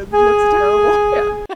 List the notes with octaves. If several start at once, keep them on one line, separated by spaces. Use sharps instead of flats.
G#4 G#5